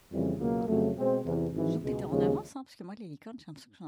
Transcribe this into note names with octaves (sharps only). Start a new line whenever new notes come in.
F2 C#3 E3 G3
C#2 B2 F#3 A#3
F2 C#3 F#3 A3
B2 G#3 C4
E2 C3 E3
G#1 G#2 E3
C#2 B2 G#3
D#2 C#3 F3 G#3 C#4